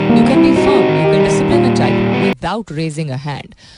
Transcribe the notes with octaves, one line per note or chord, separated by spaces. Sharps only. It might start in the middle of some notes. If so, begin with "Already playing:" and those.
Already playing: D#3 G3
A#3
C4
E4
D#4 F#4
G4
F#4
D#3
G4
G3
A#2 F4
G3
B3